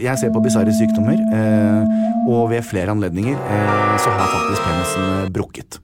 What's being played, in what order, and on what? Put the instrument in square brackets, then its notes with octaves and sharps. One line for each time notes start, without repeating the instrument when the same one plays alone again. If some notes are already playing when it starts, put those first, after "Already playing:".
[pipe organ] A3
A#3
[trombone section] C2 E3 F#3 [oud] C3
[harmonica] A#4 [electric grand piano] A#5 D6 F6
[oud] A#3 [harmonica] A#4 D#6 E6
[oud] D3 D#3 G3 [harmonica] C5 E5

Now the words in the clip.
Jeg ser på bisarre sykdommer, eh, og ved flere anledninger eh, så har faktisk penisen eh, brukket.